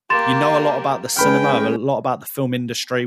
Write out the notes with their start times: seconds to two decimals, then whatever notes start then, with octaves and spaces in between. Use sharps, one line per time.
0.10 A#3 G4 C6 A6 E7
1.16 G#3 C#4 B4 G5 B5 F6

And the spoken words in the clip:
you know a lot about the cinema, a lot about the film industry.